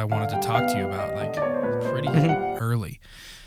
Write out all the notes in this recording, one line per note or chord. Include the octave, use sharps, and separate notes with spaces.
D3 F5
G3 G5
B3 F5
G3
G3 D#5
D3 D#5
D5
B3 C#5
C5
A#2 B4
A#2 C5
G3 F5
G3 F#5